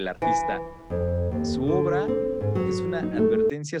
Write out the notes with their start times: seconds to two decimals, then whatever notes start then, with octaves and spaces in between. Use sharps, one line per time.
0.22 E3
0.90 F2
1.31 D#2
1.67 D3
2.08 C4
2.41 G#2
2.55 F#3
3.03 D#4
3.19 A3